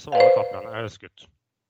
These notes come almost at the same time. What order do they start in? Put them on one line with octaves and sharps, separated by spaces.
F5 B4 D5 C5